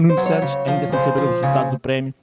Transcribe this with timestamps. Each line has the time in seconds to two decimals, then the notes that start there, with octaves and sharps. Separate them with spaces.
0.09 C5
0.17 F#3
0.26 C#5
0.42 C#3
0.68 F3
0.92 C#3 C5
1.18 F3
1.43 C#3